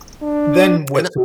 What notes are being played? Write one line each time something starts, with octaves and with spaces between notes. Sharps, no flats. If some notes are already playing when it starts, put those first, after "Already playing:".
D4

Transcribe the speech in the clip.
then what